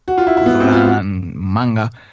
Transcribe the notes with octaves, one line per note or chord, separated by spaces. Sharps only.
F#4
F4
E4
E4
B3
C4
F4
F#4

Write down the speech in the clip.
otro gran manga